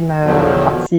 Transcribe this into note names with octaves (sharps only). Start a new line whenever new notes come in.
E2 B2 D3 D#3 F3 F#3